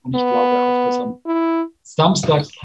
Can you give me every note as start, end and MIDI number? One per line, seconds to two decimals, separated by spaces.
0.15 1.13 59
1.26 1.62 64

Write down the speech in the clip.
Und ich glaube auch, dass am Samstag